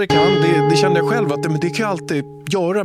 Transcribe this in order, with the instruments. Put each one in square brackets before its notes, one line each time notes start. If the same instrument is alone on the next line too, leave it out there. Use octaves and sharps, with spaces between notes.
[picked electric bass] D3 [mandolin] G#4